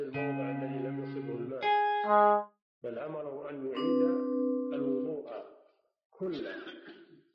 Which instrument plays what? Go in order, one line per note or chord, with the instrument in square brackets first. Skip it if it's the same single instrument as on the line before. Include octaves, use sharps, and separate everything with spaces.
[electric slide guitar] C#3
G#4
[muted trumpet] G#3
[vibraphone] C4 D4 B4